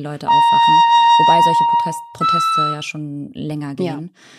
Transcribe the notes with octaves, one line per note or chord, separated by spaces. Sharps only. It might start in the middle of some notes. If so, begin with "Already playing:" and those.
A#5
E6